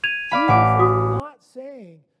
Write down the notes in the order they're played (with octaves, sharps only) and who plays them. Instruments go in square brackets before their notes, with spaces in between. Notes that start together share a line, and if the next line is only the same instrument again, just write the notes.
[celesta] G#6 D#7 F7
[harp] D5 F5 B5
[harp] A1 D6 [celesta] F#5
[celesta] F#4 D#6